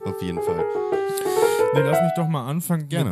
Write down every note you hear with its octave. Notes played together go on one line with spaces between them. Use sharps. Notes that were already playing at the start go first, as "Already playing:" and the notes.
Already playing: G4 A4
G#4
A4
G#4 A#4
F#4 G#4
G4
F#4 G#4
A4
G#4 A#4
A4 B4
A#4 C5
E5 F#5